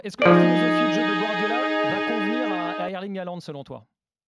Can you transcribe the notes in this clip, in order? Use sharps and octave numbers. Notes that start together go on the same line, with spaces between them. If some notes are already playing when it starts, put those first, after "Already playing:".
F3 D#4 G#4 D5